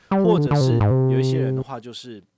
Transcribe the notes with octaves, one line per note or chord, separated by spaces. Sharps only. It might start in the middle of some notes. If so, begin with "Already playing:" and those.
G3
F3
D3
D3
C3
A#2
G#2
C3